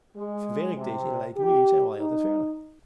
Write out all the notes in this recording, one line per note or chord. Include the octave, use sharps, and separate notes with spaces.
G#3
C3
G4
D#4